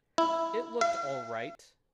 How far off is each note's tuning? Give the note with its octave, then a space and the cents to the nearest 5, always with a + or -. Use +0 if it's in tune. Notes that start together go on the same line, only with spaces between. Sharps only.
E4 +0
F5 -45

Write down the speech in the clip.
it looked all right.